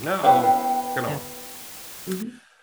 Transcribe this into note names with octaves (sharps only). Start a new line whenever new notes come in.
B3 E4 F5 G5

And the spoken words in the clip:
Ne? Also, genau. Mhm.